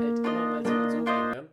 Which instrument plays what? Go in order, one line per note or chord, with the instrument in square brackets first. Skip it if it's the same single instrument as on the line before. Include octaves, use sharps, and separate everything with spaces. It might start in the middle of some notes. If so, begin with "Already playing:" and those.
Already playing: [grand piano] A#3
[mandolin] D4 F4 C5 D#5
[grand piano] A#3 [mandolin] D4 F4 C5 D#5
[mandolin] D4 F4 C5 D#5